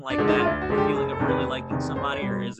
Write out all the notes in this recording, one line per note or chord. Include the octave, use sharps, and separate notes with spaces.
D4
D3 F3 G#3
D#4
F4
D2 E4
F#4
D3 F3 G#3
G4
F1 G#4
A4
E2 C3 D#3
B4
F1
E2 C3 D#3
E2 C5
C#5
B2 G3
C5